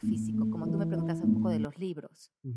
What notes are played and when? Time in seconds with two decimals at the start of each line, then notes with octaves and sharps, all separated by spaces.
0.03 A2
0.33 A3
0.63 E3
0.93 E4
1.23 A2